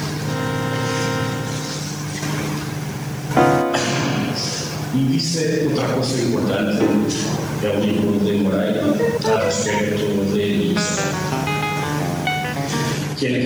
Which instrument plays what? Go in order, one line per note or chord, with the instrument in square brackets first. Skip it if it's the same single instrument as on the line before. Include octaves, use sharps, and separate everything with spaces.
[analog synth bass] A#2 [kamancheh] C4 A#4
[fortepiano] B3 C#4 D#4 F4 F#5
[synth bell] C#4 D4 E4 F#4 A#4
[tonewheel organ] D4
A#4
A4
B4
A#5
[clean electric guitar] G#3
G3
F#3
C3
G#4
G#4
D3
F2
F#5
B3
C#3
A#3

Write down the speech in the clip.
Y dice otra cosa importante el libro de Moray al respecto de Nietzsche. Tiene